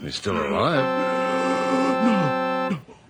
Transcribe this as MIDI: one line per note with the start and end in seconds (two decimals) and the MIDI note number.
0.74 2.67 54
0.74 2.67 60
0.74 2.67 72
0.74 2.67 79
0.74 2.67 81
0.74 2.67 88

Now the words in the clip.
He's still alive. No, no,